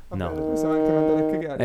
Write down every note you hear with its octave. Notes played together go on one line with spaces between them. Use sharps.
D#3